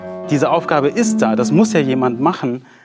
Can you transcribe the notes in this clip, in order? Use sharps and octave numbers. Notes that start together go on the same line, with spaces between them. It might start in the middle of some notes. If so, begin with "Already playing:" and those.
Already playing: F#2
F3
D4
A3
G#2
F3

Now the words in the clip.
diese Aufgabe ist da, das muss ja jemand machen,